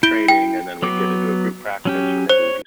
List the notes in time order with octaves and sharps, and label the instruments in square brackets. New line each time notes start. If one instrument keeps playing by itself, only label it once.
[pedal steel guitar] E4 [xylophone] G6 D7 G7
[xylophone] G5
[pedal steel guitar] F#3 B3 D6
F#3 C#4 G4
[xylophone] C5 [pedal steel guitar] C#5